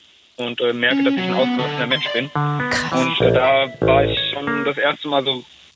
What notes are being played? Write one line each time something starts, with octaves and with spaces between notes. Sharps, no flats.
C#4
F#3
B3
D3
C6
D5
D3
B3
E3
A#1
E5
A1
C#5
A#3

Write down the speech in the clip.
und äh, merke, dass ich ein ausgewachsener Mensch bin. Krass. Und äh, da war ich schon das erste Mal so